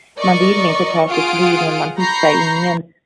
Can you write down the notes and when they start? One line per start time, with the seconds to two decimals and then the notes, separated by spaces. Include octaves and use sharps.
0.19 A#4 D5 D#5 C#6
1.10 F4 G#4 F#5 D#6 F6 D7
1.99 A#5 B5 C#6 G6 A#6 C7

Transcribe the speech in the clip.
man vill inte ta sitt liv men man hittar ingen,